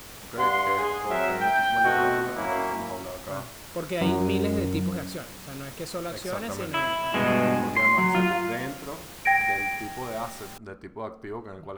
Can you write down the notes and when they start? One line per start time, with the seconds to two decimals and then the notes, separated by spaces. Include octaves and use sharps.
0.38 G2 F#5 C6
0.79 G#4
1.09 F#3 C4 A#4 E5
1.41 G5
1.83 B2 A3 C4 F#4
2.36 F#3 A#3 C#4 E4
4.01 F#2
6.74 E4
7.14 G2 B2 G#3
7.77 C6
7.98 F#3
8.15 F4
9.25 G5 G#6 A#6 D7